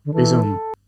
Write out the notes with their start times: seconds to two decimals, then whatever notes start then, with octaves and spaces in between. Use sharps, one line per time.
0.05 D3
0.13 E3 A4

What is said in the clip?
Liksom